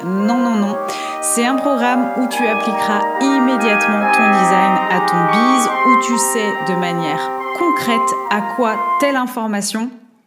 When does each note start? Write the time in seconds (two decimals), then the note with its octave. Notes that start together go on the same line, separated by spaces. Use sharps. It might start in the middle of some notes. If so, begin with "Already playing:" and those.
Already playing: A#3 F4
0.17 C5
0.60 A#3 D#4 G4 C#5
1.02 D#5
1.45 G3 C#4 G4 D#5
1.86 F5
2.30 G3 A#3 D#4 G4 G#5
2.72 A#5
3.14 A#3 D#4 G4 A#5
3.56 G#5
3.99 C4 D#4 G4 G#5
4.42 A#5
4.83 G#3 D#4 G4
5.26 C#6
5.69 C4 G4 C6
6.12 A#5
6.53 C4 G4
6.97 A#5
7.39 C4 G4 C6
7.81 C6
8.24 A#3 F4 A#5
8.65 C6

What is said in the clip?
Non, non, non. C'est un programme où tu appliqueras immédiatement ton design à ton biz, où tu sais de manière concrète à quoi telle information